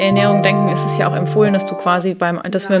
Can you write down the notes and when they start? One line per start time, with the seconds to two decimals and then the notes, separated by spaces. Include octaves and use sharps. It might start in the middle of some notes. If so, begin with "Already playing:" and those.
Already playing: F4 F5
0.11 C3
0.17 G4 G5
0.29 D#3 D#5
0.43 F4 F5
0.48 D3
0.68 G4 G5
1.43 D4 D5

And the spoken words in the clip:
Ernährung denken, ist es ja auch empfohlen, dass du quasi beim, dass ja.